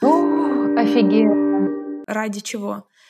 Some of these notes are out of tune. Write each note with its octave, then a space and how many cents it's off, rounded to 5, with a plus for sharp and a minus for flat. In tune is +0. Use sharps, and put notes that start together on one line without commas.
D4 -10 G4 +0 A#4 +20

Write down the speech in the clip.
О, офигенно. Ради чего?